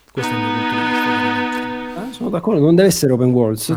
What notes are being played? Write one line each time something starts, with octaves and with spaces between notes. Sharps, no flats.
B3 D#4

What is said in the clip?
Questo è il mio punto di vista, chiaramente. Ah, sono d'accordo, non deve essere open world, sto ah.